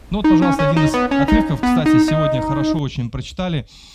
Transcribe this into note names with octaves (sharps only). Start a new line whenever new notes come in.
D#4
C#4
C#4
D#4
B3
C#4
D#4
B3
D#4
D#4